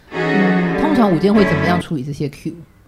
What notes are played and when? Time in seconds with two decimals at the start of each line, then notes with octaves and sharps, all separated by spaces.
0.13 E3 C#4 D#4 F#4 G#4 A4
0.67 D3 G3
1.32 F#2 D3 A3 C#4 E4